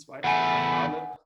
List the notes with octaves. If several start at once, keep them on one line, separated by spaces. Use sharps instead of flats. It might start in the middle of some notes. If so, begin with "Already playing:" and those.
E2 A3 F#5 G#5 B5